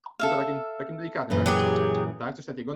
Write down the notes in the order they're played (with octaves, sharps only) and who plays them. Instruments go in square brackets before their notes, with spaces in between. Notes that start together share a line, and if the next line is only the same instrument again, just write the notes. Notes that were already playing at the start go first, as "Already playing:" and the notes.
[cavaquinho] A4 E5 F5
[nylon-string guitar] F#2 A#2 E3
[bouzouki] F#3 G4 G#4